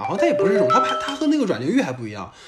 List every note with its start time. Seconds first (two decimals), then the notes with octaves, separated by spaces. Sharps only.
0.04 G5
0.18 D5
0.39 G4
0.55 D#5
0.70 E6
0.89 G7
1.09 G7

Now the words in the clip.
好像他也不是这种，他还他和那个阮玲玉还不一样。